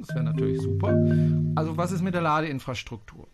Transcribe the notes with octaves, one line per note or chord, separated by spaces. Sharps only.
D#3
C4 G4
G2
D#3 A#3 F4 D#5
D#3